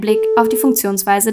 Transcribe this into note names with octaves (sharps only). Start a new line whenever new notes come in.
A4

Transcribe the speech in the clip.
Blick auf die Funktionsweise